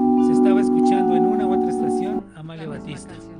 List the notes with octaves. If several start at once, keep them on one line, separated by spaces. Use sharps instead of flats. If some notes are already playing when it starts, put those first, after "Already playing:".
Already playing: B3 D4 F#4 G5
B3 D4 F#4
G5
A#3 D4 F#4 F#5